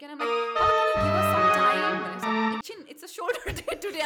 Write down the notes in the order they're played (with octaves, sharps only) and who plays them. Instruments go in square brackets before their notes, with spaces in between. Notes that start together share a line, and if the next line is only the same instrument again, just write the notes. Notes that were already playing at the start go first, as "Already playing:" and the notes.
[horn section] A#3 [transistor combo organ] D#6
[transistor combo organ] A4 [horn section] D#5
[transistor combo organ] G2 E5
F#3 G#4
A3 A#5 D6